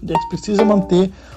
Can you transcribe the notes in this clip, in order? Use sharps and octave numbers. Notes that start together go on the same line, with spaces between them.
A#5
G3 D4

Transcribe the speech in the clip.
Eles precisam manter